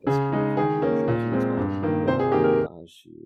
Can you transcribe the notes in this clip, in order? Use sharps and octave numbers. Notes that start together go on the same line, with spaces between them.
C#3 G#4
G#3 D#4
D#3 G#4
A#3 C#4
A#2
G#3 C4
G2
D#3 A#3
C3 C5
G#4
D#3 A#3 G4
A#4